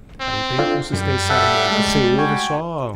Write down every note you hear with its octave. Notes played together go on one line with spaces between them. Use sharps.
C4
D4 F4 A4
F#2 G3
A4 E5 F#5
G#3 A3 D#5 A5
F#4 G5 G#5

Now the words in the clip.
Ela não tem a consistência harmônica. Você ouve, é só.